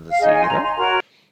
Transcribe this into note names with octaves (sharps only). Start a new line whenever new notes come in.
F5
D#4 G#4 C#5 D#5
G#5
C6
A#5
C6
F#4 A#4 C#5 A#5